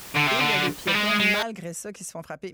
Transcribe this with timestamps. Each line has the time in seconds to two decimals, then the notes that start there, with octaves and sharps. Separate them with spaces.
0.15 D3
0.26 C3
0.39 D3
0.87 G3
0.94 G#3
1.20 G#3